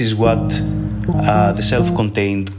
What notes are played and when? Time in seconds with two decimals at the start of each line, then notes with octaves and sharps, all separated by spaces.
0.25 A#1 G#2 D#3
1.08 F3
1.14 A#1 G#2 D#3
1.35 F3
1.79 F3